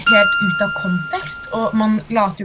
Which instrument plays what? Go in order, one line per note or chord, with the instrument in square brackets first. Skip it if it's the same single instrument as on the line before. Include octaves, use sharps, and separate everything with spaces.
[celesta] F6 F7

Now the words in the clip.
helt ut av kontekst. Og man later